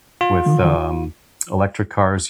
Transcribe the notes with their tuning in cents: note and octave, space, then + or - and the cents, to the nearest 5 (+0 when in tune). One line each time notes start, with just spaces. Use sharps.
F4 +30